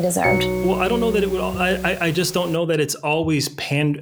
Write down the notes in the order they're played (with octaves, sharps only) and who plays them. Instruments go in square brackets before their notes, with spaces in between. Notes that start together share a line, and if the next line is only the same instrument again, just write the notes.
[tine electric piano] B1 F#3 C#7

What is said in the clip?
deserved. Well, I don't know that it would. I, I, I just don't know that it's always pand.